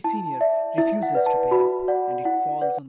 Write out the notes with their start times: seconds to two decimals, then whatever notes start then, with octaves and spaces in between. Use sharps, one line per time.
0.04 E4 A5
0.41 D5 E5
0.78 E4 E5
1.03 F#5
1.15 B4 D5
1.26 A5
1.51 F#4 B5
1.88 D5 F#5
2.25 E4 F#5
2.61 B4 D5 F#5